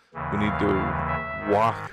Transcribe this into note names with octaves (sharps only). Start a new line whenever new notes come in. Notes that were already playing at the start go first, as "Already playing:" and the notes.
D#2 C#3 E3
F5
E5
G#2 D#3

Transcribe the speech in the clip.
We need to walk